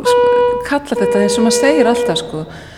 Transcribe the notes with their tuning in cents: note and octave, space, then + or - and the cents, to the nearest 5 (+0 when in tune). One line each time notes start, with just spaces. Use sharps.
B4 -20
B4 -45